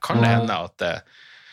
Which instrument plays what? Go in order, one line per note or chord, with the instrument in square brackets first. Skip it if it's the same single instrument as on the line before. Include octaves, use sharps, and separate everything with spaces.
[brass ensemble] A#2